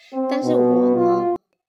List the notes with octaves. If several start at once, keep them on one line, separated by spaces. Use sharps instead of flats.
C4
B2
F4